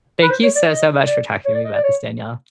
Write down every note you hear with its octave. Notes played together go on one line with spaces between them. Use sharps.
B4
C5
C#5
D5
D#5
D5
C#5
D5
D#5
D5
C#5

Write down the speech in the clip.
Thank you so, so much for talking to me about this, Danielle.